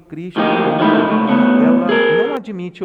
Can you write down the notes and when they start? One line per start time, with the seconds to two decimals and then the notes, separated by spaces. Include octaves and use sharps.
0.36 A2 D#3 F3 A#3 D#4 G4
0.79 C#2 D#3 F3 A3 E4 B5
1.08 C#3 A3
1.28 C2 A3 B3 C#5
1.89 G#4 A#4